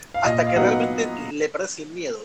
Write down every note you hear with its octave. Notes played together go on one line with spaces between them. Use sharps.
F5
A#2 D#5
F5
F#3 B3 D#4 F#5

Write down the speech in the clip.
hasta que realmente le perdés el miedo.